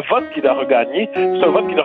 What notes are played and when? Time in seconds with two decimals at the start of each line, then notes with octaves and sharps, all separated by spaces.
0.19 D#4
0.43 C#4
1.15 F#3 F#4
1.40 G#3 G#4
1.64 F#3 F#4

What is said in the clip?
vote qu'il a regagné, c'est un vote qu'il a